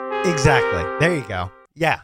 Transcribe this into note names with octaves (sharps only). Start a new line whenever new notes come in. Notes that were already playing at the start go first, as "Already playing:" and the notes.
Already playing: C4 G4
G#4
C4 G4 A#4